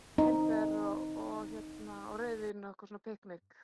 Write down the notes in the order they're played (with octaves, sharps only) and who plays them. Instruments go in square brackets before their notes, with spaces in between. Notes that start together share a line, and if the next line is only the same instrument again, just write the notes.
[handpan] C4 D#4